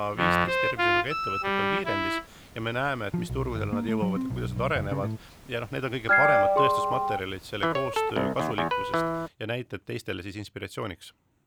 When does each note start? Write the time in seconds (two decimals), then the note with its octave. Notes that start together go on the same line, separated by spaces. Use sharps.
0.17 F2
0.47 C5
0.78 F4
1.10 E6
1.43 G3
1.85 E4
3.14 F3
3.30 B1
3.56 G1
3.73 A#3
3.88 A3
4.02 F#3
4.16 C4
4.30 B1
4.56 B1
4.76 F#1
4.92 C#3
5.03 A2
6.09 G3 F6 G#6 C7
6.25 D6
6.56 G#4 C6
7.63 E3
7.75 C#5
7.96 A4
8.16 C2
8.39 D#2
8.58 E2
8.71 B4
8.94 E3